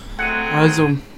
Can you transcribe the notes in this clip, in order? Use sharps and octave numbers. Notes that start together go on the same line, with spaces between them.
F#3 G#3 A3 C4 F#5 G#6 D#7